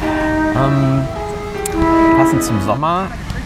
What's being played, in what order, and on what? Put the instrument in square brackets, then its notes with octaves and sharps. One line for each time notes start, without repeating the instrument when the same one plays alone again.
[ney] D#4 [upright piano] G4
[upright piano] E4
G#4
G#4
G4
[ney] E4
[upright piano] D#4
C#4
B3
C#4